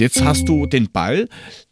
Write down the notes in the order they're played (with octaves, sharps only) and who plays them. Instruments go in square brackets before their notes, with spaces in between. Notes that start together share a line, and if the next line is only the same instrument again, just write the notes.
[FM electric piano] E2 C4 C#7